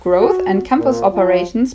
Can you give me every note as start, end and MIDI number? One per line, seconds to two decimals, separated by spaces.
0.16 0.60 66
0.77 1.02 46
1.12 1.43 53